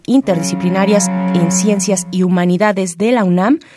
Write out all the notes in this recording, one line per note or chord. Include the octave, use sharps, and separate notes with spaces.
C#3 F3 F#3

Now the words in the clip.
Interdisciplinarias en Ciencias y Humanidades de la UNAM,